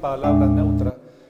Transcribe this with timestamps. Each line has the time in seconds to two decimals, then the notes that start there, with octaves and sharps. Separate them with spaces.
0.23 D#2 A2 G#3 D4 E5